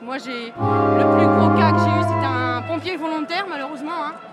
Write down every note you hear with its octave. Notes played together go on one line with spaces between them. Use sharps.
G#2 G#3 C#4 F4 G4
E4